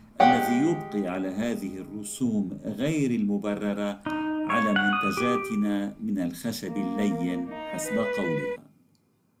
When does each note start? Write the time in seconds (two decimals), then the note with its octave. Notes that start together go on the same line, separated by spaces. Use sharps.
0.20 G#3 G4 F#5
4.06 D#4
4.50 C#5
4.76 F#5
4.93 D#6
5.17 G4
6.66 A#3
7.47 D#4
7.87 B4